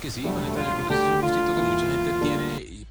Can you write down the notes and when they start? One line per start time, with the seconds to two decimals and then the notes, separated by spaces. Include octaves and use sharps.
0.24 E1 D2 D3 G3 A3
0.57 F4
0.89 D2 D3 A3 D4 G4
1.23 F4
1.55 E1 E2 E3 A#3 E4
2.21 D2 D3 G3 A#3 D4